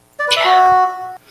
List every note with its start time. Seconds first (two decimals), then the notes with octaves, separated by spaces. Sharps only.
0.19 D5
0.28 B4
0.36 E5
0.45 F#4